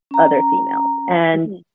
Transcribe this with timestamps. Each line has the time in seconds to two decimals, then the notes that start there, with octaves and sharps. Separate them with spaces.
0.11 C#4 A#5